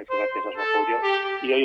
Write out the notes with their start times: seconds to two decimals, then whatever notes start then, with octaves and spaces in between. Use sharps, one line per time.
0.10 C5
0.57 A4
1.03 G4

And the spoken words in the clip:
es gracias a su apoyo y hoy